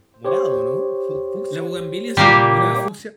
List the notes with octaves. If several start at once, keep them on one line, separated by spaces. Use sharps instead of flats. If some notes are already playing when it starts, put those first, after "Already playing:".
G4 C5 C#5
A#2 G3 A#3 G4